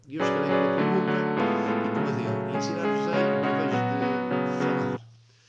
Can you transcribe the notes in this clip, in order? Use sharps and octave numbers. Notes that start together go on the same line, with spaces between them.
F#3 C#4 G#4 B4 D5
F#3 C#4 G#4 B4 D5
D3 F#3 A3
D3 F#3 A3
A2 G#3 B3 F4 A4
A2 G#3 B3 F4 A4
C#3 F#3 A3
C#3 F#3 A3
G#3 C#4 G#4
G#3 C#4 G#4
C#3 G#3 C#4 F#4 C#5
C#3 G#3 C#4 F#4 C#5
F#3 B3 F#4
F#3 B3 F#4
C#3 F#3 B3
C#3 F#3 B3